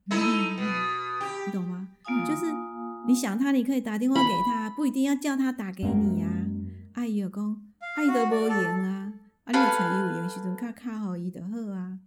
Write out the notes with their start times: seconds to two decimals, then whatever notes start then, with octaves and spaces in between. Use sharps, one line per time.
0.11 D#4 E4 A4
0.58 B2
1.21 G4
2.05 A#3 F4 F5 G#5 D#6
4.15 B5
5.83 F#2 G#3 A#3
7.82 F5
8.08 F#4
8.31 D5
8.49 A4
9.53 A4 B4 F5 G#5